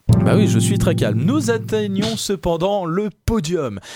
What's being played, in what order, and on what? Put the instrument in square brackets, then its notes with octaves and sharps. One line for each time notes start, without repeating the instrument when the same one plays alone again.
[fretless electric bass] A2 C3 F3 G3